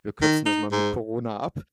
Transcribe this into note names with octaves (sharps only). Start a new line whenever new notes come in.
D#3
D#4
G#2